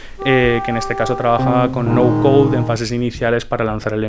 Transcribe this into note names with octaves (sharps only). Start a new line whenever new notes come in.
G4
C3
A#2 D#3 G#3 D#4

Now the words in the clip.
eh, que en este caso trabaja con no code en fases iniciales para lanzar el